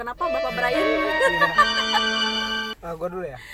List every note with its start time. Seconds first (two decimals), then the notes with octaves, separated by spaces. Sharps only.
0.21 D5 E5
0.73 D#4 C#5
1.06 A#5
1.56 A3 D6 F#6 G6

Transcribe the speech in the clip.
kenapa bapak Brian. Iya, ah gue dulu ya?